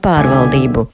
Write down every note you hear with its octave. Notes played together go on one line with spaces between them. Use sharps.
D#1 C#2 D3 G#3 G4 E5 G#5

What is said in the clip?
pārvaldību,